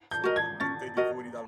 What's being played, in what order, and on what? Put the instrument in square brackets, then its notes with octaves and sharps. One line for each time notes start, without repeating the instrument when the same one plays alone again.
[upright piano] G6
[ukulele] F#4 A#4 D#5
[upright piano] G#6
[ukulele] C#4 [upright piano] A6
[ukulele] F#4 A#4 D#5